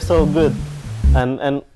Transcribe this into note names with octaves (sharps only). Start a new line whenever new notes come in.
F#2
F#3
D3 G#3
D3
A2
C#2 A3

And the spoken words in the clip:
so good and and